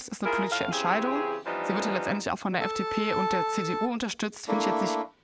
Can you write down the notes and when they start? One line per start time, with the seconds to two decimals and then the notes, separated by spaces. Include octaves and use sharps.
0.25 G#3 E4 F4 G#4 A#4
0.50 A2 F5
0.71 C#3 E3 C4 G4 G#4
1.45 E3 F3 G3 B3 D4 D#4
2.60 A4 A5
4.48 A3 A#3 D4 E4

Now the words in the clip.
Es ist eine politische Entscheidung. Sie wird ja letztendlich auch von der FDP und der CDU unterstützt. Finde ich jetzt nicht